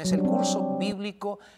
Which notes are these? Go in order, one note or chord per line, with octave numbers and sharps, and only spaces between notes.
F#3
G3
D4
C4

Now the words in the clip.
Es el curso bíblico